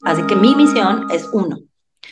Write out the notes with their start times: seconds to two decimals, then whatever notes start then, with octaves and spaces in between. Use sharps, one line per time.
0.03 G#3 C#4 A#4 D#6